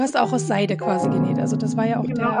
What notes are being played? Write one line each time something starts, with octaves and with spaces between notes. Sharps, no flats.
D#3 G4
F#4 C5 F5 G#5
B2 D3 D#3 A3 B3 C#4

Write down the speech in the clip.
hast auch aus Seide quasi genäht. Also das war ja auch genau, der.